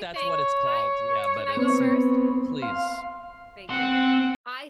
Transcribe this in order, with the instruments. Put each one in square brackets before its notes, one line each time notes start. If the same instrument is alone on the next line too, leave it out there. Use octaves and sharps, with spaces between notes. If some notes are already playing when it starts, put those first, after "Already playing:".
[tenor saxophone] C#5
[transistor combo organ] B3 C4
F5 C6
[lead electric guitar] C4 C6 [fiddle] F#5